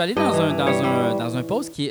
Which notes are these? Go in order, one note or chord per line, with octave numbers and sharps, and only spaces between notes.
G2 D#5
E3
E3
G3 C#5
G3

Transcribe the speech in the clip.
allé dans un, dans un, dans un post qui